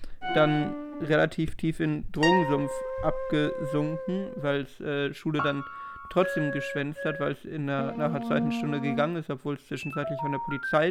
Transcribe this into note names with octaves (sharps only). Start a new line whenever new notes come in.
F4 F#5
D4
C5 A#5
C#6 E6 F6
C#5
C#5
A#3
E7
E6
E5
A#5
A#5
F6
G6